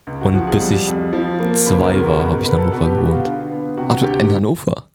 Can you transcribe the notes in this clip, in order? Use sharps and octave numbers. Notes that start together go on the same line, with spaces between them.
C#2
F#4
F3 F#4
G#4
G3
F2
F3
A#3
C#2 B4
A#4
C#3
F#4
B2 B4
A#4
B2 B4
A4
B3 F#4
G4
B3 F#4
F4
D3
B3
C3 F#4
F#4
D2 G4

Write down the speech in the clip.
und bis ich zwei war, habe ich in Hannover gewohnt. Ach, du, in Hannover?